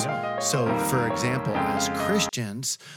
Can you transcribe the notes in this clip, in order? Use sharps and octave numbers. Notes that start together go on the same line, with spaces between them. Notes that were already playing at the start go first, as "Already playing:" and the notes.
Already playing: A#2 G#3 D#5 G5
F5
D#5
C#5
C5
F2 D#3 G3 A#3 A#4
A#4
A#4
C#5
F2 C#3 G#3 G5
F5
D#5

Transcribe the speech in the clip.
Yeah. So, for example, as Christians,